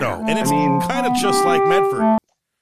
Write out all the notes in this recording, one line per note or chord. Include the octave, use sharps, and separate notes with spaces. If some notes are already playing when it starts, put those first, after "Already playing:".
A3
F3
B3
G4
A3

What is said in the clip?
no, and it's I mean, kind of just like Medford.